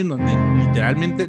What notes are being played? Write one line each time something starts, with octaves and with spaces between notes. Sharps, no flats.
F2 C3 D#3 G#3 C4
C4
C4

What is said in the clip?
en donde literalmente